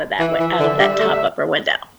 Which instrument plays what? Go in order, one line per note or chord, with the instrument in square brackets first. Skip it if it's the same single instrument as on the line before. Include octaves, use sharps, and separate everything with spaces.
[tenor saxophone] E3 [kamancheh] E5
[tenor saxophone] E3
D3
G3
A3